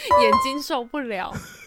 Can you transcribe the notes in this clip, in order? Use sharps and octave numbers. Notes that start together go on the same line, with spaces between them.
D5 B5
C#5
C6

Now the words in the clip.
眼睛受不了。